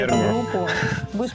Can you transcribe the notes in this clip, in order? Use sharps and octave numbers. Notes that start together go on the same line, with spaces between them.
G#2 E3 A4 F5 B5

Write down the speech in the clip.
эту мне. группу. Будешь